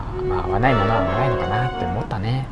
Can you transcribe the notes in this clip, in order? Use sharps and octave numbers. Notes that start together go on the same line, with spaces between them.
F#4
C#4 A#4 D5 E5
F#4 C5 C#5
F#5
A#3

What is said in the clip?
わないものは合わないのかなって思ったね。